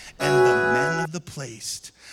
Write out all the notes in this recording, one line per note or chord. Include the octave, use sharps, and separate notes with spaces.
C#4 F#4 G#4 B4 E5 G#5